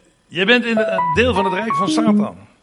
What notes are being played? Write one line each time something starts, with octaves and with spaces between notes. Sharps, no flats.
E5
B5
F2
A#5
C#6
D#4
G#3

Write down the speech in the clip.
jij bent in een deel van het rijk van Satan.